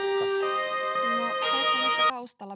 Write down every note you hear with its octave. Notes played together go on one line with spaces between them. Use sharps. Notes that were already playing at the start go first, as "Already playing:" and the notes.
Already playing: G4 A#5
C5 D#5
D#5
A#4